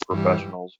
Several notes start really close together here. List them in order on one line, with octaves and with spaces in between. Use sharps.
G2 E3 G3